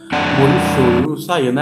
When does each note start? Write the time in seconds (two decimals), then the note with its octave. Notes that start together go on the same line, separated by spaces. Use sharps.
0.12 F2 C4 D4 F#5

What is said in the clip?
Molho shoyu saía, né?